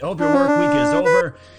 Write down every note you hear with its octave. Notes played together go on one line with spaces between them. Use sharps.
D4
C#4
D4
B4